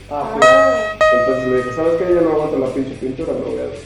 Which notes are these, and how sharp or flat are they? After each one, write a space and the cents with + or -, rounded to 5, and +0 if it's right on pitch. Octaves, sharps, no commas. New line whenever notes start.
D#5 +30
D#5 +5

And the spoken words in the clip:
Ah. Ah, Entonces le dije, ¿sabes qué? Ya no aguanto la pinche pintura, me voy a,